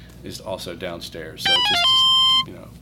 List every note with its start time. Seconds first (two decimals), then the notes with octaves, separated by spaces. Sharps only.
1.46 G5
1.56 B5
1.65 G#5
1.75 F5
1.84 C6